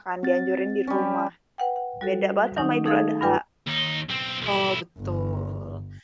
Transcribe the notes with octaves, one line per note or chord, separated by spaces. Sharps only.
C4 A6
G3 C#4
B4 F#5 G5
F#5
G3 F#4 A4
D#3 F#3 C#4 D#4
A3 D#4 G#4 A4 F5
G2 F#3 F4 B4 G#5 D6
D#2 D#4
B1 C4
B1 E4
G1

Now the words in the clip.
kan, dianjurin di rumah. Beda banget sama Idul Adha. Oh betul.